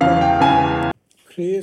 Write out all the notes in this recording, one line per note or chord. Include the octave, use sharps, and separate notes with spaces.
E1 E2 C#3 E3 F5
G5
E1 E2 C#3 E3 G#5